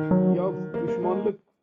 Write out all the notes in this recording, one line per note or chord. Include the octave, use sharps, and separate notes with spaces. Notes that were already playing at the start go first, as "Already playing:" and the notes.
Already playing: D#3
F#3
A#3
A#3
G#3